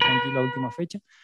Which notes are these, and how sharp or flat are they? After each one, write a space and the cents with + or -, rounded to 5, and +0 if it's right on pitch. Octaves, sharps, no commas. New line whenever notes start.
B4 -35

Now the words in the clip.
tranquilo a última fecha.